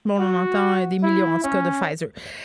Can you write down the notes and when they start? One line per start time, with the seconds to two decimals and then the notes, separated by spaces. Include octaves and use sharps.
0.20 F#4
1.03 E4
1.44 C#4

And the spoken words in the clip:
Bon, on entend euh, des millions, en tout cas, de Pfizer.